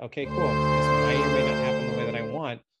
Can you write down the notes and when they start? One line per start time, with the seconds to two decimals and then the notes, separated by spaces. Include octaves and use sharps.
0.24 D2 C5